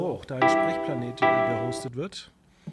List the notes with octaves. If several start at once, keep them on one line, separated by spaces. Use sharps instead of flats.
G2 E3 E4 G4
G2 E3 E4 G4